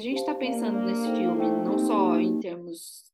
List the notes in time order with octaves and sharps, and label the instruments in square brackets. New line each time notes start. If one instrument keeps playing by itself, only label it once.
[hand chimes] G4 C5 F5 A5
[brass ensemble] A#3 [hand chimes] D4 G4 D5
[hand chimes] D4 G4 D5
D#4 A4 C5 G5
[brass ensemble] A3 [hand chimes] D#4 A4 C5 G5
[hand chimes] A#3 D#4 G4 [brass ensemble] C4
[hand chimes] A#3 D#4 G4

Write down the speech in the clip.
gente está pensando nesse filme não só em termos